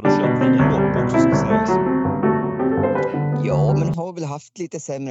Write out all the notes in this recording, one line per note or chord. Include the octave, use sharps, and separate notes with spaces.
G3 D4
B2
C4
C2
G3
B2
C4 E4
C2
A3
F#3
C4
G2
A3 F#4
F#3
C4 G4
A4
G2
C5
G3 B4
D3
B3
D2
G3